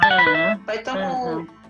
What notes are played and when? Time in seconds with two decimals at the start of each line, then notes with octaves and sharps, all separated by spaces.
0.03 A5
0.11 F#5
0.19 B5
0.27 B4
0.35 E5